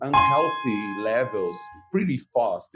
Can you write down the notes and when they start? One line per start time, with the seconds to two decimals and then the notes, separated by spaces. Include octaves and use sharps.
0.13 G#5 C6